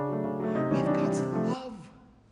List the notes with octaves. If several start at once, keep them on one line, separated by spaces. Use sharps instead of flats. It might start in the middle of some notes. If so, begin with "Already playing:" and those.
Already playing: C#3 D4
F#3 A3
C#3
F#3 A3
C3 D#4
E3 G3 C#4
C3 D4
E3 G3
C3
F3 A3